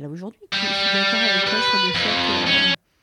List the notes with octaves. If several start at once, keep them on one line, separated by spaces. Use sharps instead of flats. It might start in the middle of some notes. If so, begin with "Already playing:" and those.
G3
B4
F2
C#4